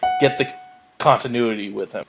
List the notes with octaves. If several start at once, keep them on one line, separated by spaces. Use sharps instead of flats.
F#5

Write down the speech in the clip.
get the continuity with him.